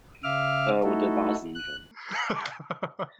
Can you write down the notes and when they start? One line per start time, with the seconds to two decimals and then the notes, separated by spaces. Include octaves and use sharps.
0.24 C#3 E5 F5 D6 F6
0.83 A3 D#4 E4 F#4 A4
1.55 F#6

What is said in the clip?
呃，我得八十一分。